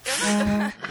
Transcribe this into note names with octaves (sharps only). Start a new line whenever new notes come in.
G#3